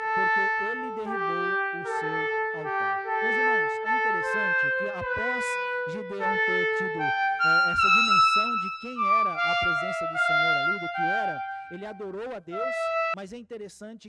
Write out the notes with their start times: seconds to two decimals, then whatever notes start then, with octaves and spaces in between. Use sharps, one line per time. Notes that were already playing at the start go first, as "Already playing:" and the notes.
Already playing: A4
1.07 G4
1.86 A4
2.65 G4
3.05 A4
3.84 A4
4.23 C5
5.02 B4
6.21 A4
7.00 G5
7.40 F6
7.79 E6
8.97 D6
9.37 F5
9.76 E5
10.16 F5
10.95 G5
12.53 E5